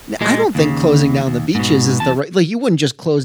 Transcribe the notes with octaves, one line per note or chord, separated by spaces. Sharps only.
A#2 G#3
D#2 C#3
D#2
G#2 B2
E2 A5